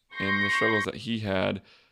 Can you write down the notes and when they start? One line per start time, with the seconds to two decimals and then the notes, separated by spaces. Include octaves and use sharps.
0.16 C6 C#6 G6 A#6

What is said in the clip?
and the struggles that he had,